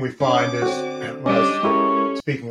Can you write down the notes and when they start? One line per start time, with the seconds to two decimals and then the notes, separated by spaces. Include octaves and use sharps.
0.20 C#4 D4 D6
0.62 D3 C4 F#4
1.26 G3 C#4 D4 G4 D#5 D6
1.63 G#3 C#4 E4 G4 A4 A#4 D#5 C#6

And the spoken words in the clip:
we find is when I was speaking